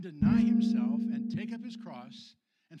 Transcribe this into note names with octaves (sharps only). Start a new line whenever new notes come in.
G#3 A#3